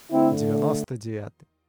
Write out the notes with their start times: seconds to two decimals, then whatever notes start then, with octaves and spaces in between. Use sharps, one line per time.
0.12 D3 A3 C4 E4